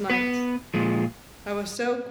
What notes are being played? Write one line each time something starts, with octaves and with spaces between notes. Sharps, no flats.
B3 B4
A#2 F3 G#3